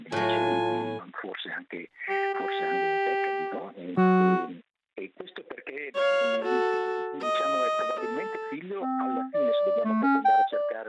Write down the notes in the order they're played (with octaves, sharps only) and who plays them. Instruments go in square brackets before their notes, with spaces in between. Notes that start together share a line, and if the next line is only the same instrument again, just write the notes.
[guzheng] A2 F#3 [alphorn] F4 [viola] G#5 [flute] A5
[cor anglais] G4
G4
[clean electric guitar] F#3 [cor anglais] F#4
[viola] C#5 F5
F#4 A4
D#5
A4
[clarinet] C4
D5
A3
C#4
G5
D5